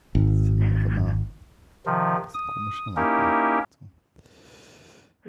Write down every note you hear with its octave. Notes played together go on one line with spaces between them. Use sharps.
G#1
C3 D#3 F3
D#6
A#3 C#4 D#4 E4 G4 A#4